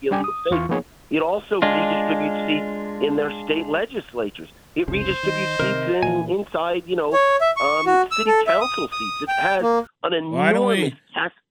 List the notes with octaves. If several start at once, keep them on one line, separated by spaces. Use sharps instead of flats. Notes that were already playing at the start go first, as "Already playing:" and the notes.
G3 D4 G4 G#5 D6
D#6
E2 E3 F4 C#6
F3 A#3 B3 D#4 G#4 C#5
G#3 D4 F4
F1 C2 C#3 C5
D#3 D#5
C3 D#3 A#4
A#2 E3 G#5
C#5
E5
C#6
F#4
E6
A4
E5
D#6
D#6
G5
A#3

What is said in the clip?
illegal states, it also redistributes seats in their state legislatures. It redistributes seats in inside, you know, um, city council seats. It has an don't we- enormous tax.